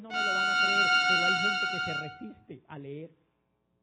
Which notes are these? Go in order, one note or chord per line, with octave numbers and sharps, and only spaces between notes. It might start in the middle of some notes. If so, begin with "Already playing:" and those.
F#5 F6